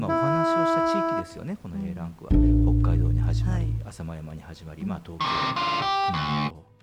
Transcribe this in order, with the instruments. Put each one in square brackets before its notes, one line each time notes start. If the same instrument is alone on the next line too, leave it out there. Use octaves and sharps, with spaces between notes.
[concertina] E4
[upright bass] A1 D4
[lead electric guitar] C3 D#3
D3 F4
G4
D2